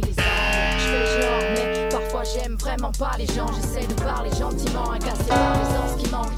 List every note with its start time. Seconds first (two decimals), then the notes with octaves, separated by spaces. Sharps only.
0.19 A4 D#5
5.30 B2 C#4 B4 F#5